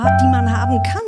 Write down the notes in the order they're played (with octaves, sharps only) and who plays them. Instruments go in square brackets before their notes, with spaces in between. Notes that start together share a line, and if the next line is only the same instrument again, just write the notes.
[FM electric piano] F#2 E5 G5